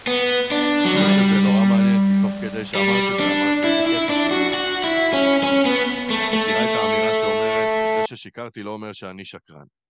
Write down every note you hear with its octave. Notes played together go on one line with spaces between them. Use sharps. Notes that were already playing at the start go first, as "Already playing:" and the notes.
B3
D4
F#3
G3
G3
D4
E4
E4
D4
F#4
F#4
E4
C#4
C#4
B3
A3
A3